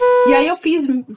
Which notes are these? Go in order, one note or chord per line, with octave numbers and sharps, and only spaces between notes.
B4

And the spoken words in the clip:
E aí eu fiz